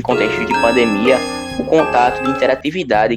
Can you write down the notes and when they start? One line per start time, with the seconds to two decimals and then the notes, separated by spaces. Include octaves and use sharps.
0.11 F#3 D#4 F4 G#4 A4 E5
0.51 C4 D4 A#5 E6 G6 G#6
1.05 A#4 G#5 G#6 C7
1.78 D2 G#4 C5 G5 A5 D6 G6 E7
2.25 C#4 E6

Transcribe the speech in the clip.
contexto de pandemia, o contato de interatividade